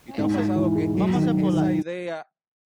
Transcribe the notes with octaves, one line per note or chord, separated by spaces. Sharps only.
G#2
G#2
E3
G#3
F#3
D#3
F#3
D#3